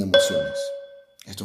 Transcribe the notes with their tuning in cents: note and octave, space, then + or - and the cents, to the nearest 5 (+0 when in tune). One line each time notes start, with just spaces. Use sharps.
C#5 +10